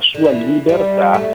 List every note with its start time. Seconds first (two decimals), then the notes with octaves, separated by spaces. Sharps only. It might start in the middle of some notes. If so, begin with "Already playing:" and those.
0.14 D3
0.24 E3
0.69 G3
1.14 A3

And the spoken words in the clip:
sua libertà